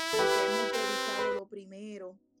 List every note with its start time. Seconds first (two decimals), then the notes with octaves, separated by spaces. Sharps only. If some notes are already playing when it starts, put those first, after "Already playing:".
Already playing: E4
0.13 A4
0.19 G4 B4
0.73 C4
1.19 B4